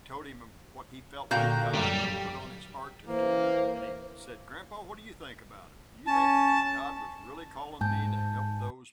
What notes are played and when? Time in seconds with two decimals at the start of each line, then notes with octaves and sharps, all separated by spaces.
1.31 A#2 D3 A#3 F#4 F5 G5 G6
1.75 F#2 G3
3.08 E3 A#3 C5
6.07 C#4 A5
7.81 G#2 G#5 A5 G6